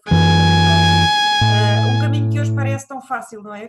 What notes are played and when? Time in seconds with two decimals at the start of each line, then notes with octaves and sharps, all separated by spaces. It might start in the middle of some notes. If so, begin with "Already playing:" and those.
0.11 F#2 E3 G#5
1.41 A2